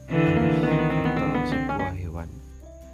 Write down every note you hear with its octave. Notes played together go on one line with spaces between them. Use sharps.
D3 E3
A#3
D#3 B3
C4
B3
C4
B3
D3 C4
B3
C4
C#4
C#4